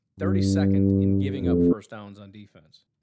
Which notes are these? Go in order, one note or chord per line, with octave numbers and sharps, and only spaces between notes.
G2
F2